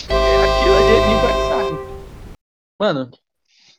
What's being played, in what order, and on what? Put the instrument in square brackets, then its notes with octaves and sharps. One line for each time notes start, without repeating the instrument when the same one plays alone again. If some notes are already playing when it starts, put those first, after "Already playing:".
[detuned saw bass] G#1 [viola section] G4 [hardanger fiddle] C5 [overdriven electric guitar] E5